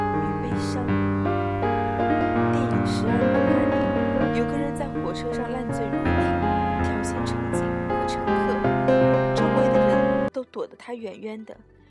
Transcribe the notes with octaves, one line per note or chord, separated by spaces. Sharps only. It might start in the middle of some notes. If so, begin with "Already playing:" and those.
Already playing: G2 G#4
D#3
G2
G2
G3 F4
A#3 G#4
A#3 F4
D#4
F4
A#2
G2
G2 A#3
C4
C#4
G2 D#4
C#4
G2
A#3
C4
D#3 A#3
D#3
D#3
A#3
C#3
D#4
F2
F4
G#3 G#4
F2
A#2
F3
F3 G#4
G#3 G4
C3 F4
C4
C3
C4
G#3 A#3
C4
G#3 C4
C#4